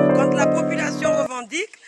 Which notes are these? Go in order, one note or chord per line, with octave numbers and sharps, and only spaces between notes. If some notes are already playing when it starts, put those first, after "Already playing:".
Already playing: D3 F#3 B3 E4 C#5 D5
C5
D#5
D#5